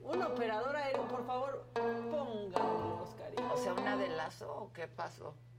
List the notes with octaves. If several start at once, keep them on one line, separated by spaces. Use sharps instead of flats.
B3
B3
A#3
A3
B3
C4